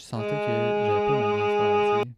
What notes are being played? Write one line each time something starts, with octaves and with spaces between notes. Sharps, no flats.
G#3